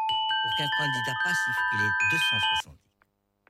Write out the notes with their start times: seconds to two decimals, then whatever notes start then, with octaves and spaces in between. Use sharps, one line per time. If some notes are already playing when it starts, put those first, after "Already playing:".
Already playing: A5
0.09 F#7
0.29 G6 F#7
0.52 G7
0.72 B5 A6
1.16 D#6 G6
1.30 A6
1.57 B5 G6
1.79 G6
2.00 G6 D#7
2.22 G7
2.43 A5 F#7